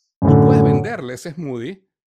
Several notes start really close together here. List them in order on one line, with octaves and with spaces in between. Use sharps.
F#2 A2 D3